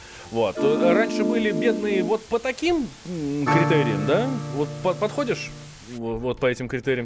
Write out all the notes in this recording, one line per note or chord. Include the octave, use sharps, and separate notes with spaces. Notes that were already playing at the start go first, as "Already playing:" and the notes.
A3 B3 D4 F4 A4 D#5
A#2 D3 D4 A4 A5 C#6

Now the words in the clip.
Вот. Раньше были бедные вот по таким критериям, да? Вот подходишь вот по этим критериям.